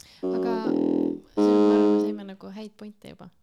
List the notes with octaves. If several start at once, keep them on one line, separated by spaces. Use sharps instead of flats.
F#2
E1
G#2